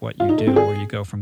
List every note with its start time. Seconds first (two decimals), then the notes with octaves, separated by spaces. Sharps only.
0.20 F4
0.29 D#4
0.38 A3
0.47 C4
0.56 G#4